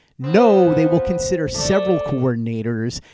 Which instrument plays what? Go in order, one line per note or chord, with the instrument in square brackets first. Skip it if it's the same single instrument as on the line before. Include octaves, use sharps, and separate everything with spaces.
[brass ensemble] F3 B3 [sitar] C4
[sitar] A3 [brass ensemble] D5